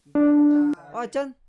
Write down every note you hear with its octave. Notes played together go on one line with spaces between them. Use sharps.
D4